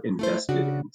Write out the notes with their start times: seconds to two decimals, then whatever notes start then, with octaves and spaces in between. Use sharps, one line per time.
0.19 A3 E4 C5
0.49 C#3 D4 F#4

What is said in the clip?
invested and